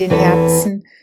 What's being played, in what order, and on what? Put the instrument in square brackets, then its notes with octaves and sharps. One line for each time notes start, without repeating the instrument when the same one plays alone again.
[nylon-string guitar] E2 E3 C4 A4